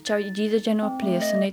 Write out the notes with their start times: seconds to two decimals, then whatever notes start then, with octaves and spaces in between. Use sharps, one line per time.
0.07 A6
0.83 C4
1.02 A3
1.22 D#5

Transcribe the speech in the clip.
ciao i gida geno a plesa nei